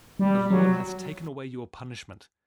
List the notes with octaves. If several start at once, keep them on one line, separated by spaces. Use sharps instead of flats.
G3
F#3